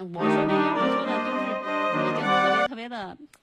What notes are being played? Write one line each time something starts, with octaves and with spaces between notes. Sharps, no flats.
D#3 A3 D4 D#4 G4
G3 D4 D#4 G4
F#3 A3 C4 A#4 D5
G3 A#3 D4 C5 D#5
G3 C4
G3 D4 C5 D#5
D#3 F#3 A#3 D4
G3 C4 D5 F#5